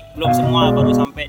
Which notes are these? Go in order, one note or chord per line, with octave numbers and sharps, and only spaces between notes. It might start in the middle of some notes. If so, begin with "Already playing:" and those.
B2 F5
B2 D#5
G#3 D5
B2 D#5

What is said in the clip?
belum semua baru sampai